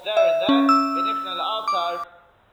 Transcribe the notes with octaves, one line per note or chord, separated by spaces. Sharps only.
E5
C#4
E6
D6